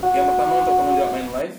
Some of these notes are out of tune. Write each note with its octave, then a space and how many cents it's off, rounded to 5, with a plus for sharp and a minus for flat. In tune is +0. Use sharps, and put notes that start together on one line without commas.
F#4 -20